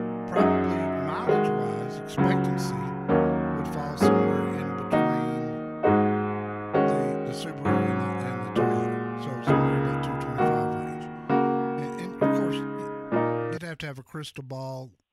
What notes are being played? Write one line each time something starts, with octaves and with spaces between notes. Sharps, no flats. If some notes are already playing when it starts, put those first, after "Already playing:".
Already playing: A#2 F#3 A#3 D#4
F#2 F#3 D#4 G#4
D#3 G#3 F#4
C#2 C#3 F#3
D#2 D#3 F#3 A#3 C#4
G#2 F#3 A#3 C#4 G#4
D#3 A#3 D#4 F#4
G#2 G#3 D#4 F#4
D#3 G#3 C#4 F#4
G#2 F#3 C#4
A#2 G#3 F#4
C#2 C#3 A#3 D#4 G#4
D#3 A#3 F#4
C#3 A#3 F#4
C#3 G#3 D#4
A#2 A#3 D#4